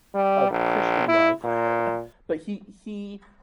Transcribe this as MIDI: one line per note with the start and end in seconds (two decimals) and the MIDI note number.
0.14 0.49 55
0.51 1.07 34
1.08 1.31 64
1.44 2.02 46